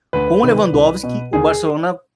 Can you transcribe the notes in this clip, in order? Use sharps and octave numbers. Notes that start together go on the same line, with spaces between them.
D2 B4
C3 D#3
C2
B2
D#2 G#4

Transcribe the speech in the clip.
com o Lewandowski o Barcelona